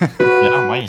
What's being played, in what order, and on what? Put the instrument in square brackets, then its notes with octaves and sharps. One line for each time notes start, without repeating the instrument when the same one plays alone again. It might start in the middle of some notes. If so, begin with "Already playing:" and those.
[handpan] F#4 [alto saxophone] B4